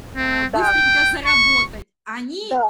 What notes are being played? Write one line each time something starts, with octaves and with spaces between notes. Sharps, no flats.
C4
G5
C#6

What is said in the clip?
э, быстренько да. заработать, они да.